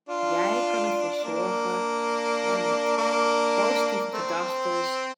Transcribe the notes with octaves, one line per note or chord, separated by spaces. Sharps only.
D4 F4
A#3 D4
A#3 D4
A3 C4